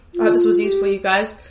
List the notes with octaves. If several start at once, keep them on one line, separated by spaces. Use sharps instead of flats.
F4
G4